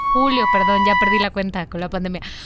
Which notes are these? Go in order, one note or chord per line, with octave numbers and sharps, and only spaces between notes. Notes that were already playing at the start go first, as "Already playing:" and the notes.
Already playing: C#6
B5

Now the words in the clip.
Julio, perdón, ya perdí la cuenta con la pandemia.